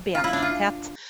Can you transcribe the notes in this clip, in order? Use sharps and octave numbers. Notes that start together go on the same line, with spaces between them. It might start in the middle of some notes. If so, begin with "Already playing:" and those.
F4
E4
D4
F4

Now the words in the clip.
bentetthet,